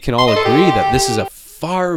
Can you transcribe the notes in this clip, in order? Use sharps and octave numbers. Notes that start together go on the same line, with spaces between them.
C6
D#5
A4
G4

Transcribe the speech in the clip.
can all agree that this is a far